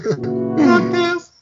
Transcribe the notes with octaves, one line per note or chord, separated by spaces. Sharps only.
A#2 C#3 E3 F#4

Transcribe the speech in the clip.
DuckTales.